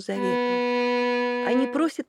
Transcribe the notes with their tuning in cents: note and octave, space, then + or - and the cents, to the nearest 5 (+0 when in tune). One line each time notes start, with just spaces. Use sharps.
B3 -15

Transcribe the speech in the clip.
Завету. Они просят